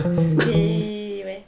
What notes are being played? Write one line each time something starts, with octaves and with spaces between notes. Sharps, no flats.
F3
E3
D#3
D3
D#3
E3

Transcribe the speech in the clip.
Mais ouais.